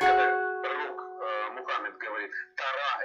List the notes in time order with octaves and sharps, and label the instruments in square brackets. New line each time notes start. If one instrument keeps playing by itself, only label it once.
[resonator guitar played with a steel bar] F#4 G#4 F#5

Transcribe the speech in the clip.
когда пророк э, Мухаммед говорит, Тора